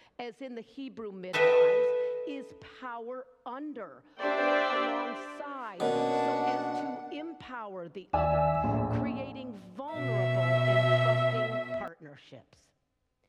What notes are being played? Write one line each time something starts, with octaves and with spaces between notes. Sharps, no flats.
A4 B4 D#5 E5 G5
D4 G4 C5 D5 E5 G5
B2 A#3 C#4 D4 F#5
D#2 D5 E5 G#5
A#1 A2
B2 E5